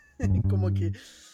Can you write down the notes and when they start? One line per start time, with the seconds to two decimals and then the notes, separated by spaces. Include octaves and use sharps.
0.23 G2
0.30 F#2
0.37 A#2
0.44 G2